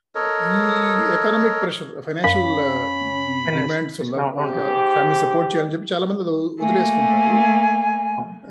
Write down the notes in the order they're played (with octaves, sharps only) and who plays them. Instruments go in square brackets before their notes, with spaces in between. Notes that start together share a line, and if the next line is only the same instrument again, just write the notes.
[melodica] A4 A#4 C#5 D#5
[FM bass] F#2 [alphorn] C#4 [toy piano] F5 [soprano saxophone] B5
[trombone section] G#2 G4
[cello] A3 A#3 [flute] G#5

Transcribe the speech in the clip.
ఈ ఎకనామిక్ ప్రెషర్ ఫైనాన్షియల్ ఈ డిమాండ్స్ వల్ల ఫ్యామిలీ సపోర్ట్ చేయాలని చెప్పి చాలా మంది వదిలేసుకుంటారు.